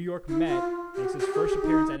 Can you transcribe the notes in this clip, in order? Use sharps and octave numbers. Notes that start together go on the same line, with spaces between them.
E4
F4
G4
F#4
G4
G#4
G4
D#4